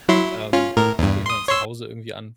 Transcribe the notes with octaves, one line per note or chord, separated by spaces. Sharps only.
F#3 E4 C6
C#4 F4
A2 A#4
E2 G2
C6 D#6
C#5 C6 E6